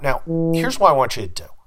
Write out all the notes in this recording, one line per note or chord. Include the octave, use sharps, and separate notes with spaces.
E3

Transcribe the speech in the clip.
Now, here's what I want you to do